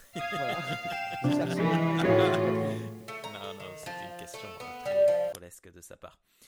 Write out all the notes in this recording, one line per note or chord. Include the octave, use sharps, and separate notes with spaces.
F5 D#6 G#6
G5 E7
C3 F3 D4
E3
A2 E3 F4 F#4 G#4 C#5
A3
A#5
A4
D#3
F3
A3
B3
G3
F3